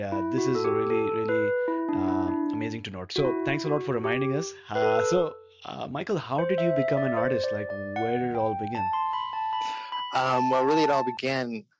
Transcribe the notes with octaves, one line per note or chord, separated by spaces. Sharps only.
E4
F#4
A4
G4
A4
B4
E4
D4
E4
D4
F#4
E4
F#4
G4
B4
A4
C5
E5
E5
D5
C5
D5
D5
F#5
G5
A5
C6
B5
A5
B5
B5
A5
A5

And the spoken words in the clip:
uh, this is a really, really uh, amazing to note. So thanks a lot for reminding us. Uh, so, uh, Michael, how did you become an artist? Like, where did it all begin? Um, well, really, it all began.